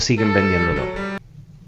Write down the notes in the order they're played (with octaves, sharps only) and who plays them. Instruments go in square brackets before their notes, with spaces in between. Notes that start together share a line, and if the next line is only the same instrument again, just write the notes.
[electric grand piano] A3 [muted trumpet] A4
[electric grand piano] G3
G3
F#3
G3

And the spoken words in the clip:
siguen vendiéndolo.